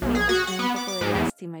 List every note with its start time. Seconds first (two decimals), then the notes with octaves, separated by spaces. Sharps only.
0.02 B1
0.15 G#4
0.29 F#4
0.47 F#5
0.59 B3
0.76 D6
0.88 D6
1.01 G#2
1.15 E2